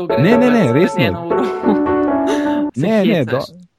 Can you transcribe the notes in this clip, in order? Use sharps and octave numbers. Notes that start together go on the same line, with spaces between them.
A4 C#5
A4 C#5
F#4 A4
D4 F#4
D4 F#4
C#4 E4
D4
D4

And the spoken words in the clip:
Ne, ne, ne, uro. Se Ne, ne, do,